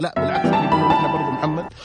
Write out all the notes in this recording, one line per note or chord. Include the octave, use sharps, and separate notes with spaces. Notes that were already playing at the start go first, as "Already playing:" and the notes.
F#2 E5
G5
E3 G3
A5
F#2 B5
A5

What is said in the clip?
لا بالعكس يجب إنه نحن برضو محمد